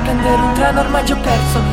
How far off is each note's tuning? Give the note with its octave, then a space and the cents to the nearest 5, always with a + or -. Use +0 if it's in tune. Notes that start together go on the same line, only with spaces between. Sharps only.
A#5 +45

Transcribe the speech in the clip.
prendere un treno ormai già perso.